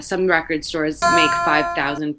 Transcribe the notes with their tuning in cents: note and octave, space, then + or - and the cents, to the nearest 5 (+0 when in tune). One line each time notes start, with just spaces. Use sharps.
F4 -25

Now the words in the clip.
some record stores make five thousand